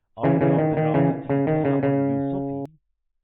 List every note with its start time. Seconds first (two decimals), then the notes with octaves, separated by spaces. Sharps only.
0.23 C#3 E3
0.41 C#3 E3
0.59 D#3
0.77 D#3
0.94 C#3 E3
1.29 C#3
1.47 D#3
1.65 C#3
1.83 C#3